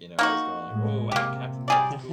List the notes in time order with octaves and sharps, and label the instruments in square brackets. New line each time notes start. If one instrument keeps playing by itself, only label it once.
[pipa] A#3 D#4 F#4
[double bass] A2 G#3
[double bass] C3 [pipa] A#3 G4
[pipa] G3 G#4 D5